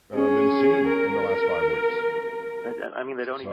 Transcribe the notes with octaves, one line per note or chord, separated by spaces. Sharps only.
C#4 G#4
A#4